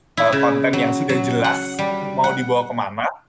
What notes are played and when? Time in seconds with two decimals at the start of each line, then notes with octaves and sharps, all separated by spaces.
0.17 E4
0.32 C#3
0.73 F#3
1.09 F#3
1.44 F#5
1.79 G3
2.24 F#5